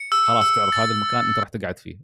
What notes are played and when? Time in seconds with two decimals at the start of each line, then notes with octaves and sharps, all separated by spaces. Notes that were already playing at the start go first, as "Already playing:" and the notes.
Already playing: C#7
0.12 E6
0.41 E6
0.72 A6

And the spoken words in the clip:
خلاص تعرف هذا المكان أنت راح تقعد فيه.